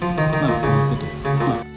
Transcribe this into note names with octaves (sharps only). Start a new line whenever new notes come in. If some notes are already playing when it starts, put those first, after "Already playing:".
F3
D#3
D#3
A#2
C#3
C#3
A#2